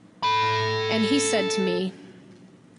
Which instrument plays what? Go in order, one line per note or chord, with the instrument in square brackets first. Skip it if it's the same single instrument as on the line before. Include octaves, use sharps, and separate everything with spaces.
[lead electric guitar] A4 B5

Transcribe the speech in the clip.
and he said to me,